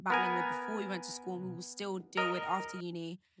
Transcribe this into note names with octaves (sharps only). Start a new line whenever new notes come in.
B3 A#4 G#5
A#4 D#5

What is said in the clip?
battling with before we went to school and we will still deal with after uni.